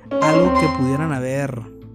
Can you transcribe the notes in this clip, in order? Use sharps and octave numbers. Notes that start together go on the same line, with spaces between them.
C#4
D#4 C6
C#4
C4
C6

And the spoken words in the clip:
algo que pudieran haber,